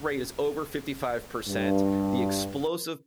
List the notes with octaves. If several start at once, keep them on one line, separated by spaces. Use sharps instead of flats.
G2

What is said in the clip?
rate is over 55%. The explosive